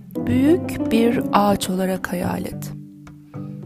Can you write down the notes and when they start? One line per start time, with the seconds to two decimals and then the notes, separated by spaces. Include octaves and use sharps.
0.15 G2 E3 B3
0.47 C4
0.64 C4
0.80 D4
0.91 C#4
1.04 C4
1.16 C#4